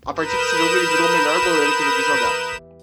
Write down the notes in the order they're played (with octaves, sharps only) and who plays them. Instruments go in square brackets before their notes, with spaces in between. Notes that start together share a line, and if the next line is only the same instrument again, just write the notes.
[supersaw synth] A#4 B4 D#6 G6 E7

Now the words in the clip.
A partir desse jogo, ele virou o melhor goleiro que eu já vi jogar.